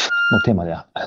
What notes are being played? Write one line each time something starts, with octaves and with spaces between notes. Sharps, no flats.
F6